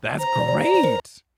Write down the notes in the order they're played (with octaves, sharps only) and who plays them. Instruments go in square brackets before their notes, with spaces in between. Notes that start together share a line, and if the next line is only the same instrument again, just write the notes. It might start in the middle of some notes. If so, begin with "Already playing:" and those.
[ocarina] C5 [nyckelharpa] A#5
[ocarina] D5
C5
[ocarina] D5 [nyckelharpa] A#5
[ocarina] C5
A#4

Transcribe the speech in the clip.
That's great.